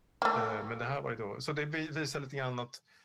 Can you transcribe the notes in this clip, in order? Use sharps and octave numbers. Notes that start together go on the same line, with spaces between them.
A3 A#3